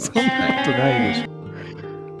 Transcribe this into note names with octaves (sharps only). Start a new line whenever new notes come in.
C4
C#4
B3
A#3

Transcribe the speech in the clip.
そんなはいことないでしょ。